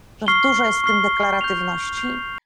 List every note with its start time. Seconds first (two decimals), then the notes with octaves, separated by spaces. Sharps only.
0.27 C#6 F6 C7 G7
0.84 C#6 F6 C7 G7
1.41 G6 C7 F7
1.97 G6 C7 F7